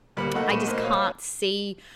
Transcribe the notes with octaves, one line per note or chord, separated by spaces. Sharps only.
D1 G3 A#3 B4 B5 C#7
A3 A#3 D#4 F#4 A4 F#5
A#2 A3 A#3 B4 D#7 E7
A#3 D#4 F#4 C5
C#5 F5